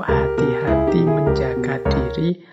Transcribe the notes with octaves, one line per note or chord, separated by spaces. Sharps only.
C#2 G4 A#4
B2 G4 A#4
C#2 E4 G#4
D#4 G4
B2
E4 G#4
C#2 G4 A#4
B2
C#2 A#4 C#5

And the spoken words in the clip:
hati-hati menjaga diri